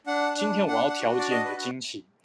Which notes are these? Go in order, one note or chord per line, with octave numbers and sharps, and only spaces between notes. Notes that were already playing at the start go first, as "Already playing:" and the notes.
D4 F#5
D4
D4 F#5
F#5
F#4
D5
D4 D#5
B4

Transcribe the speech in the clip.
今天我要调节你的经期，